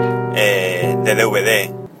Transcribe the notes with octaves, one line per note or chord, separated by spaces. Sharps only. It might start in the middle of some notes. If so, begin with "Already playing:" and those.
Already playing: B2 G3 A#4
B2 G3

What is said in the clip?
eh, de DVD,